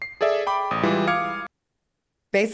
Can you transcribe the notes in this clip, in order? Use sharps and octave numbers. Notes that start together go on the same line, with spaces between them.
C7
G#4 A4 D5 E5
G5 B5 D6
A1 D#6
E3 G3 G#3 E4 F4
F5 D6 F6 G#6 C#7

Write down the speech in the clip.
Based